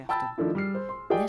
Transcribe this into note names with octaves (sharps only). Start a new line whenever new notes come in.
G5 A5 B5 E6 A6
D#3 F3 A3 D4 E4
G3 F6 C7
C5
C6
G4 G#4 D5 D#5 G5